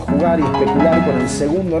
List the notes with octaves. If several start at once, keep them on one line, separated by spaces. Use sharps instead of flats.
F#2
F#2
C#3 A#5 C#6
G#5 B5
G#3
F#5 A#5
F#2 E5 G#5
F#2 E5 G#5
C#3
G#3